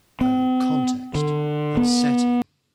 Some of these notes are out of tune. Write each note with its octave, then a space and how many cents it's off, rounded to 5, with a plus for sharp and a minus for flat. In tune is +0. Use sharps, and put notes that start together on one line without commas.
C4 -40
D3 +25
B3 -25